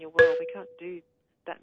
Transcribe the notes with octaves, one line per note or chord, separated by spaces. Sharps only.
B4